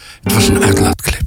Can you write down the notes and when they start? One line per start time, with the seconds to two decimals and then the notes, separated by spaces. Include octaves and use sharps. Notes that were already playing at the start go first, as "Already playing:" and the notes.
0.26 G2 A#3 C4 G#4
0.39 G4 C#5
0.57 D4 A4
0.77 A#3 F#5 G5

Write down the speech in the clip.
het was een uitlaatklep.